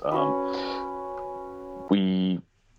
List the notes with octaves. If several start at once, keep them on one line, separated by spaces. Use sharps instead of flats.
C#4 F#4 B4